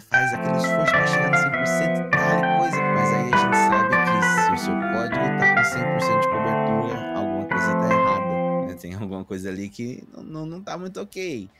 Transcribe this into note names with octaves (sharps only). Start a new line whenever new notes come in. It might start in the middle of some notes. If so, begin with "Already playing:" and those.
G5
F3 A3 C4
E5
E5
D3 F3 C4 D5
D5
F5
F3 B3 E5
D3 F3 A3 C4 D5
G5
D3 G3 B3 C5
E3 G3 B3 B4
A4
C5
F3 B3 D5
C5
B4
A4
E3 G3 B3
F4
D3 G3 B3 E4
G4
F5
D3 F3 C4
C5
D3 A3 C4
E3 B3
F3 A3 C4 B4
C5
F3 C4